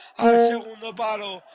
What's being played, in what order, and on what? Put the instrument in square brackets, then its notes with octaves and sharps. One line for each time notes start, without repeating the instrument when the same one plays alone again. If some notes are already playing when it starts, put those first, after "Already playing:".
[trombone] A#3